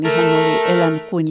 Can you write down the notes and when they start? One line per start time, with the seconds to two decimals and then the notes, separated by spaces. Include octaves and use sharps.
0.05 A3 A#4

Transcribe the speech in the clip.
niin hän oli elänyt kuin